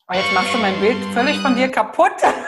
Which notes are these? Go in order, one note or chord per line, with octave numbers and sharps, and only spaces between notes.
G3 B4 F5 C#6
C6
D#6 F#6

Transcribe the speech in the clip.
Oh, jetzt machst du mein Bild völlig von dir kaputt.